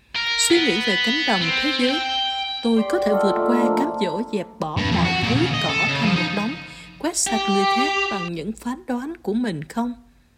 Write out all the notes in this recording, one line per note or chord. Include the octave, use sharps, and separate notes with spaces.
A#4
B3
C4
G5
G4 D5 C6
F#4
F4 A4 D#5 F#5
A#2 A3 D4
F3 A#3
G2
F2
F#4
A#2
C#3
D#5
A4
C#3
F3
D#4
G4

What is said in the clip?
Suy nghĩ về cánh đồng thế giới, Tôi có thể vượt qua cám dỗ dẹp bỏ mọi thứ cỏ thành một đống, quét sạch người khác bằng những phán đoán của mình không?